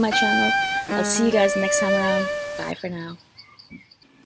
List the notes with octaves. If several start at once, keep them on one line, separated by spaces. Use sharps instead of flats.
G5
G#3
D5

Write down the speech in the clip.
my channel. I'll see you guys next time around. Bye for now.